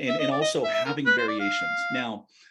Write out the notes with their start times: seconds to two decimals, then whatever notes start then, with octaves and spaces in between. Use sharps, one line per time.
0.09 E5
0.19 D#5
0.31 D5
0.41 D#5
0.64 E5
0.74 E5
0.85 A#4
1.06 B4
1.18 C5
1.28 D5
1.40 F5